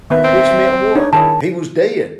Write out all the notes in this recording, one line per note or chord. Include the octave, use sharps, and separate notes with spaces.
D#3 B3 B4 E5
C4
D4 D#4 C#5
D#3 E4 G#4 C#5 A5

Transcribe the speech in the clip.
which meant what? He was dead.